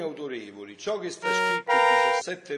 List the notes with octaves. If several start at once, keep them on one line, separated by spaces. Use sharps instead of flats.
F#3 A#4
A#4 B4 F5 G5 A#5